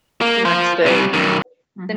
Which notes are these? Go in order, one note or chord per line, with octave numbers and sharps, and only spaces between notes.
A#3
F4 C5
C3 G3
F#2 D#3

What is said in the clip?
the next day. The mm-hmm.